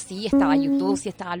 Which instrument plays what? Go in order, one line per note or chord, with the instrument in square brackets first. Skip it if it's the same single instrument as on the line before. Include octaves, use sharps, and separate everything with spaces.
[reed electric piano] C#4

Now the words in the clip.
Sí, estaba YouTube, sí estaban